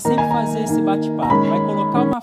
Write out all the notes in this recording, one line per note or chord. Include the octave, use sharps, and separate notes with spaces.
D#3 A#3 D#4 A#5
G#5
A#5
D#3 A#3 D#4
A#5
D#3 G#3 C#4 B5
D#3 G#3 C#4